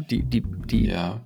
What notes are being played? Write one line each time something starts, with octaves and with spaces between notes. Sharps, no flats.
C2 B2
F#2
F#2
D1 D3
F#1 A3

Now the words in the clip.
Die die die Ja.